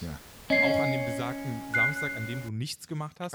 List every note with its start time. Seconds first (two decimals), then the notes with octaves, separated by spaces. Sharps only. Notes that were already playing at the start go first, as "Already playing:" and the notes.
0.50 C#4 D#5 C7
1.74 F#6 C7